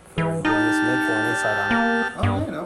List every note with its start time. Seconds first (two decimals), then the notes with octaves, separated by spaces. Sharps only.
0.18 E3
0.45 D#4 G4 A5 F6
1.71 A#3
2.23 G2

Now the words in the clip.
for giving me some info and insight on it. Oh yeah, no